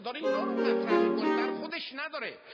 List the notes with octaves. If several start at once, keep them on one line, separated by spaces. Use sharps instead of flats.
G3 A#3 C#4 G#4 C5
G4 A#4
F4 G#4
D#4 G4